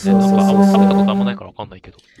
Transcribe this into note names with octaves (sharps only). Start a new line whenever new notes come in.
G3